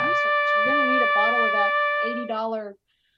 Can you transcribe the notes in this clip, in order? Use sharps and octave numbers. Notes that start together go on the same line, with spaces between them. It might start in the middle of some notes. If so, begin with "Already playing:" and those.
Already playing: D5